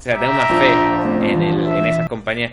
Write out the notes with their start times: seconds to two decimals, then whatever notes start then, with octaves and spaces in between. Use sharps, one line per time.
0.13 G4 E5 A#5
0.49 A#1 F3 D4
1.04 A3 C4 C#4
1.35 E3 A5
1.65 E5